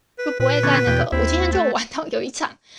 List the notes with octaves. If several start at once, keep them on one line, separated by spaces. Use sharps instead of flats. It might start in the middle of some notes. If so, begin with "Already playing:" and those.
B4
A#2 B4
D3 B3 C#4
E2 B2 G5
D#2 C4 E4
A3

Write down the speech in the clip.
就不会在那个。我今天就玩到有一场，